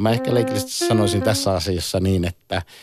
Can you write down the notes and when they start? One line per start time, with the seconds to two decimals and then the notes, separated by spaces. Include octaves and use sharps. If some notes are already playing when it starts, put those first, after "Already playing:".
0.09 A#3
0.17 C4
0.81 F4
1.21 C4
1.33 C#4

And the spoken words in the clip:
Mä ehkä leikillisesti sanoisin tässä asiassa niin, että